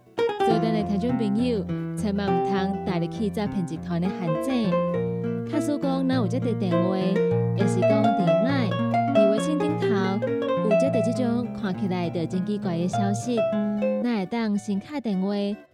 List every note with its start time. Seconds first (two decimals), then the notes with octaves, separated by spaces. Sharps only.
0.19 A#4
0.29 G#4
0.40 G4
0.50 E3 F4
0.79 F2
1.09 C3
1.39 F2
1.69 E3
1.98 F2
2.27 C3 G4
2.57 F2
2.87 E3
3.16 F2
3.46 C3
3.76 F2
4.05 A#3 G#4
4.27 C5
4.35 E4
4.50 C#5
4.64 F3
4.72 C5
4.94 A#2 A#4
5.24 A#3
5.53 E4
5.82 F3
6.12 A#2
6.42 A#3
6.71 E4 C5
7.01 F3
7.16 A#4
7.31 A#2
7.60 A#3 G#4
7.82 E5
7.90 C#4
8.04 F5
8.20 F3
8.27 E5
8.49 A#2 C#5
8.71 C#5
8.79 A#3
8.94 F5
9.08 C#4
9.15 E5
9.37 F3 C#5
9.60 G#4
9.68 A#2
9.82 G4
9.97 A#3
10.04 G#4
10.22 C5
10.27 C#4 A#4
10.42 C#5
10.48 C5
10.57 F3
10.71 E5
10.86 A#2
10.94 E5
11.15 G#3
11.45 C2
11.74 A#2
12.04 C2
12.33 G#3
12.63 C2
12.93 A#2 F5
13.23 C2
13.37 E5
13.52 G#3
13.82 C5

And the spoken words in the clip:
所以，咱的听众朋友千万毋通带入去诈骗集团的陷阱。他说讲，那有接到电话，也是讲电来，伫微信顶头有接到这种看起来就真奇怪的消息，那会当先卡电话，